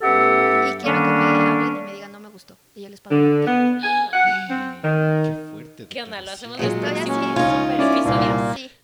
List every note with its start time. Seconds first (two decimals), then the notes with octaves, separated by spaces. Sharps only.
0.01 B3 C#4 G4 A4 E5 F#5
0.84 D3 D#3 G3 A#3 C#4 D4
3.11 D3
3.46 B3
3.83 G#5
4.13 F#5
4.48 C4
4.83 D#3
6.59 A#2 F#3 G#3 G#4
7.08 C#4
7.36 C#2 D#4 F4 G#6
7.79 C#4 E4 D5
8.05 C2 A#2 A#3